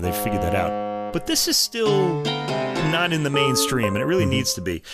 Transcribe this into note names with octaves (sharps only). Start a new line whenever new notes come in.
G#2
D3 D4 A4
B3 F5 G5 A#5
C3 G3 G#3
F3 C#5 F#5 A5
C#4 A4 D#6
C5